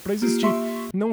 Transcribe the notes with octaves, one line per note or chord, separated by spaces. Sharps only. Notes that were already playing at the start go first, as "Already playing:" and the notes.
A#3 F4 G4
E5 C6 C#6